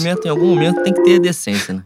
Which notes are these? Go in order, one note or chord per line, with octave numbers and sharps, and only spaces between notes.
A4
F4
D4
C5
F4